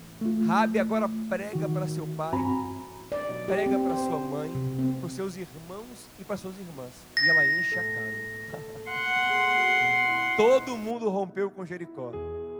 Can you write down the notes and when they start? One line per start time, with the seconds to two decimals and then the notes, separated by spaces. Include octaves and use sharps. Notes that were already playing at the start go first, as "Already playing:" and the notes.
0.21 A3 F4
1.53 D#3 F#4
2.33 G2 C4 F#4 G#5 A#5 B5
3.12 D5
3.48 G4
3.66 C4
3.90 C5
4.55 C3
4.79 C4
7.17 A#6
8.91 F#5 C6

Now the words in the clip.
Rabi agora prega para seu pai, prega para sua mãe, para os seus irmãos e para suas irmãs. E ela enche a casa. Todo mundo rompeu com Jericó.